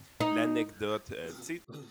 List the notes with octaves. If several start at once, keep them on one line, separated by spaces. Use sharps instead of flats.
D#4